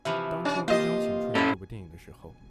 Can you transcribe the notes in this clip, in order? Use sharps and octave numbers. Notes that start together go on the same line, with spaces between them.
C3 E3 F3 E5
C#4
A#3 F4 G4 C5 D#5
C#4 E4 A4 C5